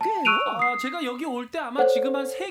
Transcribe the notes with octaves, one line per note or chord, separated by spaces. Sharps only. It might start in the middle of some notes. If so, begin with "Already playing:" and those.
A5
C#6 E6 F#6 D7 D#7 F7
D#6 C7
A4 C5 C#5 F#5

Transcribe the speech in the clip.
개예요? 아, 제가 여기 올때 아마 지금 한세